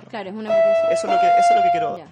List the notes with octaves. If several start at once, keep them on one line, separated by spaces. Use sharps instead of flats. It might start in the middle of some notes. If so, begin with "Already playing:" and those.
E5
F5